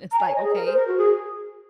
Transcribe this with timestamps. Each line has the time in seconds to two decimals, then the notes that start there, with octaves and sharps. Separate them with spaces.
0.12 A#5
0.19 G#5
0.27 C#5
0.35 D#5
0.43 G#4
0.55 A#4
0.65 C5
0.76 A#4
0.87 F#4
0.97 G#4